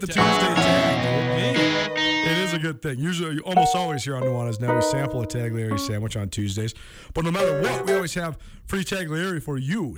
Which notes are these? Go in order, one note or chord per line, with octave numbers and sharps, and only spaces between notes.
A#1 F#3 F#4 G#4 B4 G#5 C#6
A1 F2 B2 C#4 C#5 E5
B4 D#5
D#3 G#3 E4
D#4
A#4 F#5
C5
D#4 A#4 B4 D#5
C#4
G3 C#5
C3 E3 B3 F#4
G4 A4 C5 E5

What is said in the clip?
the Tuesday tag, dude. Man, It is a good thing. Usually, almost always here on Nuanez Now, we sample a Taglieri sandwich on Tuesdays. But no matter what, we always have free Taglieri for you.